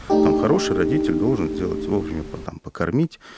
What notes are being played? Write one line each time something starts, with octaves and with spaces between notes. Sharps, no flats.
A3 D4 D#4 G4